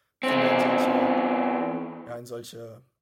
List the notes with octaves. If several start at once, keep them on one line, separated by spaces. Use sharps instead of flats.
E2 C4